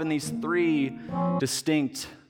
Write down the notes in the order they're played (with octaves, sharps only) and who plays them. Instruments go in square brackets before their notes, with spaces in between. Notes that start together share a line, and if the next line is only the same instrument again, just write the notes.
[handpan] D#3 A#3
[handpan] F3 [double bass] C4 C#4